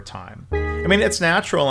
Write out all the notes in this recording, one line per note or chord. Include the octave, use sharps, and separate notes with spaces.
D#2 G#4 B6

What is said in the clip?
time. I mean, it's natural